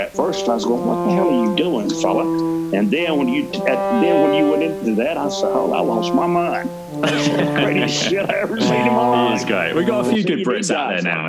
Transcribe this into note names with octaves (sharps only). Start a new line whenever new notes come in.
G3
F3
E3
F3
G3
G3
F3
D3
B2
B2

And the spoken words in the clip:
At first, I was going, "What the hell are you doing, fella?" And then when you at, then when you went into that, I said, "Oh, I lost my mind." That's the greatest shit I ever seen in my life. He is great. We've got a few good Brits out there now.